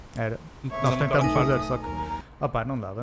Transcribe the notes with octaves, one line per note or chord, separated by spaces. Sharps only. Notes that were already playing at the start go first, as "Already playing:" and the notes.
C3 C#5 E5
B1 A3 D#4 G#5 D#6
D#2 F#3 A#4 A#5